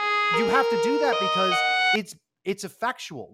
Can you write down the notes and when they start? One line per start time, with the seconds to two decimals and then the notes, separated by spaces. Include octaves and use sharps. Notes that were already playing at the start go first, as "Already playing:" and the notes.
Already playing: G#4
0.34 A#4
1.13 D#5
1.52 F#5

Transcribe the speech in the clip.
You have to do that because it's it's effectual.